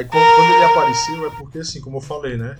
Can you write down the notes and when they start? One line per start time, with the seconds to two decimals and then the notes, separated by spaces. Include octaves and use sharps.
0.14 A#4